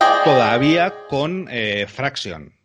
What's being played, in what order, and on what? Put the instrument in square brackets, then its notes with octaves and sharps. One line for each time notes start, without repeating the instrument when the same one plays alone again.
[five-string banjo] G#4 C5 D5 D#5 G5